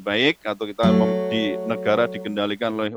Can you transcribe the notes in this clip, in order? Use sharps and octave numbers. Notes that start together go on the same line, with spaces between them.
F#3 A3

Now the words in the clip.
baik atau kita di negara dikendalikan oleh